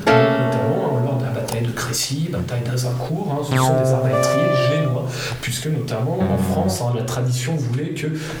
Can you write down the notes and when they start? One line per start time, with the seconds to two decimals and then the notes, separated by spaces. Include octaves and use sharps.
0.06 A3 A#3 C#4 A4
3.51 C3
4.13 D5
6.21 F#2 G3